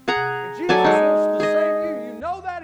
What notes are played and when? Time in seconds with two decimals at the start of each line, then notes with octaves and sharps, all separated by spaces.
0.08 G#4 F#5 A#5
0.69 F#3 A4 D5 G#5
0.84 G#3 D#4
1.40 G#4 D#5